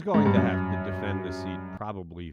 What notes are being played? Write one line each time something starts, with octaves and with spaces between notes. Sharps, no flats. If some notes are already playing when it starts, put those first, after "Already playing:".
G#2
G2
F#2